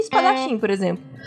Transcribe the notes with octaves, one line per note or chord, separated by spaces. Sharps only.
C4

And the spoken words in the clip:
espadachim, por exemplo.